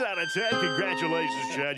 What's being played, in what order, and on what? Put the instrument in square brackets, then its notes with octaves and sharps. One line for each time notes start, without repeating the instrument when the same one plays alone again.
[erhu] G6
[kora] C4 G#4
[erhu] A#5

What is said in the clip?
out of 10. Congratulations, Chad.